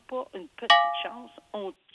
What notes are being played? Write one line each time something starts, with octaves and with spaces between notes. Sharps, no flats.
F5 G#5 D6 A#6 F#7